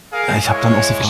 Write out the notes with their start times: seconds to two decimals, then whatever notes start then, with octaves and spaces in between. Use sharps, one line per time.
0.13 G#4 A#4 F5
0.44 G#3 E4 C#5